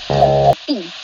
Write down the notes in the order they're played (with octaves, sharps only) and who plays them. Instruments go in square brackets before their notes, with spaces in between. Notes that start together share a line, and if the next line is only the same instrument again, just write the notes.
[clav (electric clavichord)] C#2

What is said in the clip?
可能的弊